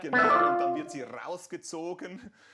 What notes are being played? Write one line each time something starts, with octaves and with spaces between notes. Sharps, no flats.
B3
E5
A4
D5
F4